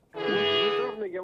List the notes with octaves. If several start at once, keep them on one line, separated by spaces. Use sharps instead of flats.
D3 E3 G#4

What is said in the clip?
Вот недавно я